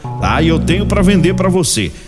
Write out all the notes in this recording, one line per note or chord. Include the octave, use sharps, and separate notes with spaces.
B2
C#2
A#3
F#3
B2
C#2
F#3
B2
B2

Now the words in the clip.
tá? E eu tenho para vender para você.